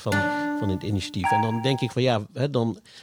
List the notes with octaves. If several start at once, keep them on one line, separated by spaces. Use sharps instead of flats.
D4
G5 A#5 G#6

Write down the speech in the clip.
van, van het initiatief. En dan denk ik van ja, hè, dan